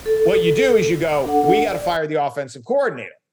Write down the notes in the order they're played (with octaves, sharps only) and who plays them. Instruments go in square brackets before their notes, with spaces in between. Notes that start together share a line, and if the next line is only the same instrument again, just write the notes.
[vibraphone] A4
D4 A4 F#5
D5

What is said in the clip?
what you do is you go, we got to fire the offensive coordinator.